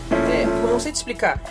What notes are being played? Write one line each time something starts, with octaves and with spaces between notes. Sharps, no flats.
A#2 F3 A3 C#4 E4
A#2 F3 A3 C#4 E4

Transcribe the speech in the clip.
É, eu não sei te explicar.